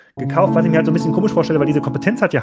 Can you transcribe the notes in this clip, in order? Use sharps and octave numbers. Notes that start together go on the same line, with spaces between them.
C#3
A3 E4
C#3
A3 E4
E3
C#4 E4